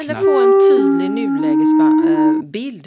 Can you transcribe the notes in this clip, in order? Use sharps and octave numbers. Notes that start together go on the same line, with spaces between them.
G4
C#4
D#4
E4
D#4